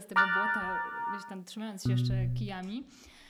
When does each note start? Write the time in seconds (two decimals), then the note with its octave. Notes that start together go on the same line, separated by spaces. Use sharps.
0.16 A#5 D6 F6 F#6 A6
1.85 B2